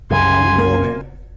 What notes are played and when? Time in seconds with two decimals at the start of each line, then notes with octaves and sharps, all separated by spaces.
0.11 C2 F#2 C#3 G#5 C6
0.58 A#3